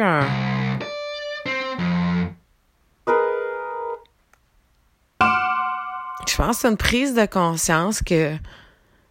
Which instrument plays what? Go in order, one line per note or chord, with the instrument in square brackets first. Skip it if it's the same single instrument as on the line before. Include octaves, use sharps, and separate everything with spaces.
[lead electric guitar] C2
D5
C4
F2
[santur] G#4 A#4 B4 D#5
[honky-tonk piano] F#5 C6 D6 F6 D7 E7